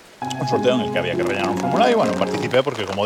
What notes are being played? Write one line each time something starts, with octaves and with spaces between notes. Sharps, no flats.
C3 G#5
G#3
C3
F3
F#2 G#5
F5
G#3
D#5
F#2 C5
G#4
D#3